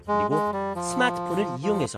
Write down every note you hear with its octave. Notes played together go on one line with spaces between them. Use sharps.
G#3
G#3
G3
F3
F3